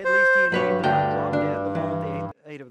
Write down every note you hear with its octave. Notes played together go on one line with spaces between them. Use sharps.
C5
G2 F#3 B4 C#5
D2 D3 G5
D4
E3